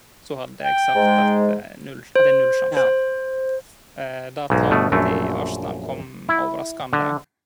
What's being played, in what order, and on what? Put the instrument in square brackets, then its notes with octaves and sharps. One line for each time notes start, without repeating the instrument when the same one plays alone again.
[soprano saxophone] G5
[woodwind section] G#2 G#3
[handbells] C5
C5
[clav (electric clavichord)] B1 G#2
G1 B2 A3
A#1 F#2 A3
E4
D3